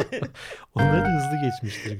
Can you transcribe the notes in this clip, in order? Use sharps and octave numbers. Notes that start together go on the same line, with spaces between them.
G1 G2 A#4 F5 G6
F#5